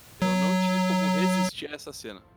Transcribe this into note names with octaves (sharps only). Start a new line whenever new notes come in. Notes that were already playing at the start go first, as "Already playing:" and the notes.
F#3